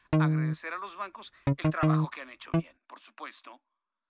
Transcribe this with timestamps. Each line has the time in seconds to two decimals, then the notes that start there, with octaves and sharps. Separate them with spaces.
0.13 D#3
1.47 C#3
1.65 D#3
1.83 D#3
2.54 E3